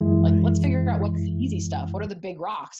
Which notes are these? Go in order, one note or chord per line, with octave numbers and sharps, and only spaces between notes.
F#2 E3 G#3 E4